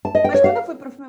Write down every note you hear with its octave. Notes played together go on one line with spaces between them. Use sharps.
A5
D#5
G5
C#5
F5